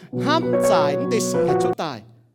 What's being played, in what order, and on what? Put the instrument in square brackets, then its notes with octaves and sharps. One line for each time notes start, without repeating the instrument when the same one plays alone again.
[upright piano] B2 F#3
B2 F#3 B4
C#5
C#5
B2 F#3
B2 F#3
A#2 F3 B4
F#4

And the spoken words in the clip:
Ham giải nó tê xỉ hết cho tài